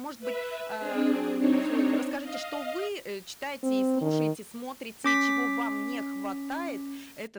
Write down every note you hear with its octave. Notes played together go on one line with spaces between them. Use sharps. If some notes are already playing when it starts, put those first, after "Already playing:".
B4 E5
C4 D4 G#4
C4 D4 D#4 C#5
D#5 F5
C4
D#3
C#4 D6 B6